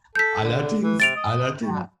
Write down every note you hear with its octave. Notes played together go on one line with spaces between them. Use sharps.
A4 G6 B6
D3
E3
C3 A6 D7 F7
D#5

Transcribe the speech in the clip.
allerdings, allerdings, Ja.